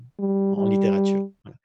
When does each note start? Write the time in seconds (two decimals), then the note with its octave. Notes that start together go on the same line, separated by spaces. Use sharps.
0.19 G3
0.57 G3